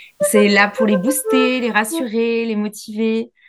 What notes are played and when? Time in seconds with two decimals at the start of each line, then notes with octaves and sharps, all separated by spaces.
0.20 D5
0.34 C5
0.78 C5
0.91 C5
1.06 C5
1.25 A4
1.91 E4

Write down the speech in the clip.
c'est là pour les booster, les rassurer, les motiver.